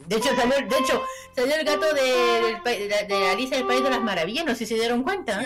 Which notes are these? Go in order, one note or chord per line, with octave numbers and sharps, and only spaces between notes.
B4
C5
G4
F4
G4
G4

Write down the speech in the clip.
De hecho, salió, de hecho, salió el gato de, de, la- de Alicia del País de las Maravillas, no sé si se dieron cuenta.